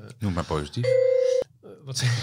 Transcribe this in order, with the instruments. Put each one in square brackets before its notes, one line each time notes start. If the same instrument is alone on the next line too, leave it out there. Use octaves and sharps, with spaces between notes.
[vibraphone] B4 C5